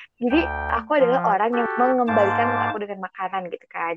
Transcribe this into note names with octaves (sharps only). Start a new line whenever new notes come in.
D2 G5
F3
F#4 G4 A4
G#2 A#3 C5 A5 D6